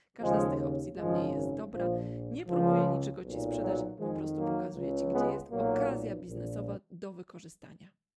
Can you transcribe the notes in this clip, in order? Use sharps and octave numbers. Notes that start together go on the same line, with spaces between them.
D#2 C#3 F3 G#3
G#1 F#2 C#3 F3 G#3
A#1 A#2 F3
C#2 C#3 F3
B1 A#2
F#3
F2 D#3 F3 G#3
F#3 A#3
C#2 C#3
G#3 B3
B1 A#2 F#3 A#3
A#1 A#2